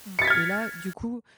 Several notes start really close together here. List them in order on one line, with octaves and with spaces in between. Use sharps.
C#7 A6 B6 G#6 F6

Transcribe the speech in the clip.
Mm. Et là, du coup,